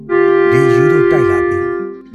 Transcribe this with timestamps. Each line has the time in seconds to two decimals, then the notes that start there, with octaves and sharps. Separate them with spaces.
0.09 F4 G4